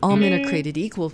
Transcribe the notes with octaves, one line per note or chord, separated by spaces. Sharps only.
C#3
A3
C#4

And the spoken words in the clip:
all men are created equal